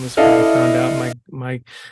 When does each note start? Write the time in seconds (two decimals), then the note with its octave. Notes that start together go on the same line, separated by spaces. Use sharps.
0.17 D4 E4 A4 D#5 F5